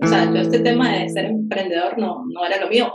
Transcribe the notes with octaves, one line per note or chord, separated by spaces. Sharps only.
E3 A3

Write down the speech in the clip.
O sea, yo este tema de ser emprendedor no, no era lo mío.